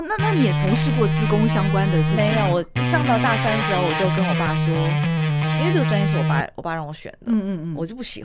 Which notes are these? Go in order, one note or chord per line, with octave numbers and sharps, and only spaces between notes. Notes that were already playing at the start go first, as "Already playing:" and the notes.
D#3
D3
D3
D#3
D3
D#3
D3
B2
B2
C#3
C3
C#3
D#3
D3
D#3
D#3
F3
E3
D#3
D3
E3
D#3
D3
D#3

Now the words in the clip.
那那你也从事过资工相关的事情？没有，我上到大三的时候，我就跟我爸说。因为这个专业是我爸，我爸让我选的，嗯嗯嗯，我就不喜欢。